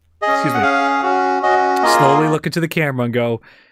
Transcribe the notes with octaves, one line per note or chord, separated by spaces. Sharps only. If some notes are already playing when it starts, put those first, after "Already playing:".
G#4 D#5
C#4
F#5
C#4 G#4 F5
C#4 F#4
C#4 F#4 D#5
A#3 F4 G#4 D#5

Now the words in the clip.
excuse me, slowly look into the camera and go.